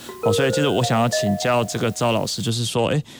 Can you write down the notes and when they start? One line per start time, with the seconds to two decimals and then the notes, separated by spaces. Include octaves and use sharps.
0.09 F#4
0.23 A#4
0.38 C5
0.53 C5
0.68 C#5
0.83 F5
1.13 D#5
1.27 F5
1.42 F#5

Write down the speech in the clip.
好，所以其实我想要请教这个赵老师，就是说，诶，